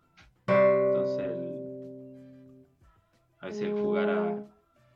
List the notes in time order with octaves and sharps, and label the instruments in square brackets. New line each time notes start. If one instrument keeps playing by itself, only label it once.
[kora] C3 G3 F#4 C5
[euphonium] G#3